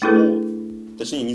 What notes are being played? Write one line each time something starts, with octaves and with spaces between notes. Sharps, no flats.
A3 D4 E4 G#4 A4 B4